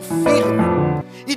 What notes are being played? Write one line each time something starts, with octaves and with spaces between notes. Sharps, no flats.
E3
A2 B4 D5
A2
F2
D3